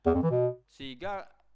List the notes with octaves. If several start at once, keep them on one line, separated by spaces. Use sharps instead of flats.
E2
F2
E3
B2